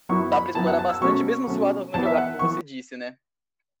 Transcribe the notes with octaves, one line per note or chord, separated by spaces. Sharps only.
F#2 F#3 B3 E4 C#6
B5
F#2 F#3 B3 E4 A5
F#5
A5
E6
B2 F#3 A3 C#4 C#6
B2 F#3 A3 C#4
E2 E3 B3 A5
E5
F#5
E3 B3 C#6